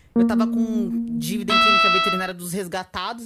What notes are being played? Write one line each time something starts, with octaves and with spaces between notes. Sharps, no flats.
A#3
E5